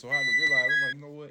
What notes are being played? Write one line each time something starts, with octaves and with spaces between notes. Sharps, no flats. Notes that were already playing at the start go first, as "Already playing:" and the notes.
B6
G#6